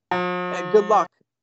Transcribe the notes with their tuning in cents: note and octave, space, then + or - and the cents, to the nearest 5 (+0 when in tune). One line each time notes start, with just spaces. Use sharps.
F3 +45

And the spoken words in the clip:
And good luck.